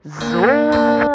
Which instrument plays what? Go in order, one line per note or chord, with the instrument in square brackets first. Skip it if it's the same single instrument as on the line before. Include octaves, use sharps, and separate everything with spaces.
[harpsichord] A#2 D4
A#2 C4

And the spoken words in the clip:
So,